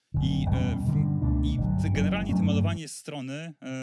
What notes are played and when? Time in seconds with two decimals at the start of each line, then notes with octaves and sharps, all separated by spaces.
0.14 F#1 E2 D3
0.51 E2 B2 G3 C#4
0.87 G2 D3 G3
1.22 C#2 B2 A3 D4
1.58 G1 G2 F#3
1.94 F#1 F#2 E3
2.29 G2 F#3 A3 C#4